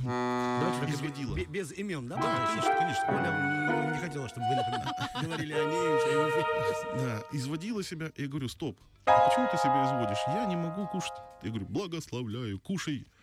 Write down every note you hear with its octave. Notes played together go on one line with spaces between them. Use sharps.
B2
E4 G5 C6
G4 A4 F5 G5
G2 C#3 F#5
B3 F4 A#4
F#5
A#4 D#5
C5 D#5 F5 G#5 A#5 B5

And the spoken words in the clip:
Давайте так Изводила. бе- без имен, да, Да, пока еще? конечно, конечно. Оля не хотела, чтобы вы например, говорили о ней и в эфире. Да, изводила себя. Я говорю, стоп, а почему ты себя изводишь? Я не могу кушать. Я говорю, благословляю, кушай